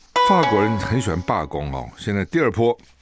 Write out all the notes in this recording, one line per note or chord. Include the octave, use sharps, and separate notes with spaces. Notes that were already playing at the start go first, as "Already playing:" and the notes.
B4
C#4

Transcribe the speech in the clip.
法国人很喜欢罢工哦，现在第二波。